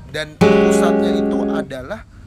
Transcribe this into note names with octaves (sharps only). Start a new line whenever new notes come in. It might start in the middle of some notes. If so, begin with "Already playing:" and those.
F#3 G#3 C#4 G4